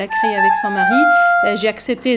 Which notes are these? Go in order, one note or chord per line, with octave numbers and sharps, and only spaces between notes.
A5
G#5
A5
G#5
G#5
G5
F5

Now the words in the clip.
a créée avec son mari. Euh, j'ai accepté